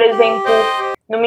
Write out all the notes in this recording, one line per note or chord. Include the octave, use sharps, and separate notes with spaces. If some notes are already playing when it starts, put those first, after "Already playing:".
G4
C5 D#5 G5
G4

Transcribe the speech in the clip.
exemplo, numa